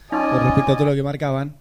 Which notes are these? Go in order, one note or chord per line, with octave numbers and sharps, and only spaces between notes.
C#4 D#4 F4 D5 D#5 G#5